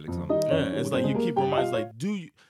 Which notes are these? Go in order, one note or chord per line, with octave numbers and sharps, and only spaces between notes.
F2
D#3 G3 D#4 D#5
F2 C#4 C#5
D#3 G3
G2 C4 C5
G#3 G#4
G3 A#3 A#4
G2 G4 G5
D#5
G3 F4 F5
C#5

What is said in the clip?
Liksom. Yeah, it's Och like you keep reminding. It's like do you